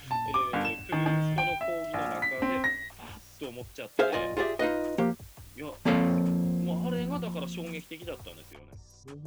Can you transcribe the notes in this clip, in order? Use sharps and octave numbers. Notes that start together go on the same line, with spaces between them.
A5
D6
G1
E7
D#3
D#3
G5
E5
A#1
B6
C4
A#6
G#4 C5 E5 F5
B1 A3 F4 D5 D#5 G#5
F4 G4 G#4 D5 E5
D#4 F4 B4 D#5
F3 A#3 G4
F3 A#3 C4 A4 C#5 F5